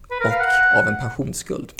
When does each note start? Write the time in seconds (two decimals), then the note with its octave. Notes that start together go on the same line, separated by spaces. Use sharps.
0.11 B4
0.20 A#4
0.30 F5
0.39 F#5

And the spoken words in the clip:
och av en pensionsskuld.